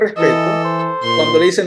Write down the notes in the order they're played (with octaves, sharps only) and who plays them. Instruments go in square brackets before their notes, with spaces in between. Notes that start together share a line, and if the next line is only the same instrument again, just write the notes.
[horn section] E3 [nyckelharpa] A4 [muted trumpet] D#5
[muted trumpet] C5
[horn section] A#2 [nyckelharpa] C6